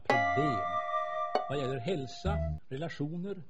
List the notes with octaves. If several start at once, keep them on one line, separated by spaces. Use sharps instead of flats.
C#4 D#5 F5 D6 B6
F#5
D#2 D3 E5